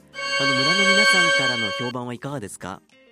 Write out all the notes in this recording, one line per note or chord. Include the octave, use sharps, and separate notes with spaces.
C#5 G6 C#7